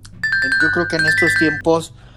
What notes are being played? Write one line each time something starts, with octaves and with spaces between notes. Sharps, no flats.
A6
G6
A6
G6
F#6
G6
A6
B6
A6
G6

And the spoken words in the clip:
yo creo que en estos tiempos